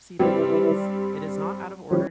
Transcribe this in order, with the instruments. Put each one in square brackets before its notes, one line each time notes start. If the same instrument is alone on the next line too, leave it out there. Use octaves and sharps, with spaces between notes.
[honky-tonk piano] G2 G3 C4 G4 [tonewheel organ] E3
[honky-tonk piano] E3 G3 C#4 [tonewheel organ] F3